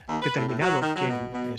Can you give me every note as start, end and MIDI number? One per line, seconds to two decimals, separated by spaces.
0.08 0.18 39
0.22 0.34 71
0.36 0.44 45
0.48 0.56 45
0.61 0.75 54
0.81 0.90 51
0.95 1.06 54
1.09 1.26 47
1.32 1.52 47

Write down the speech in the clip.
determinado. Quien mm.